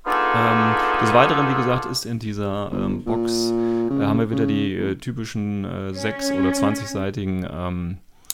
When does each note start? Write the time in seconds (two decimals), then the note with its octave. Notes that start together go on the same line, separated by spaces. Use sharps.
0.07 B3 D4 D#4 F4 G#4 A4
2.71 G1
3.06 A#2
3.90 C#3
4.32 C#3
4.79 A1
5.95 C#4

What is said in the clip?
Ähm, des Weiteren, wie gesagt, ist in dieser ähm, Box, äh, haben wir wieder die äh, typischen äh, 6- oder 20-seitigen ähm,